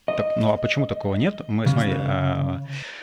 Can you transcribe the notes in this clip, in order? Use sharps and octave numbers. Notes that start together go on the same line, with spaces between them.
D#5
C#3